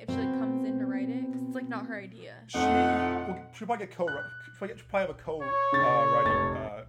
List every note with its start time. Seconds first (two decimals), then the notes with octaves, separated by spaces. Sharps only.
0.08 B2 C4
2.54 F2 A2 F3 A3 D#4 F#5
4.08 F#6
5.42 C#5
5.72 C#3 A6
6.25 F1 A6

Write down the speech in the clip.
If she like comes in to write it, because it's like not her idea. she will she'll probably get co she'll probably probably have a co uh, writing uh,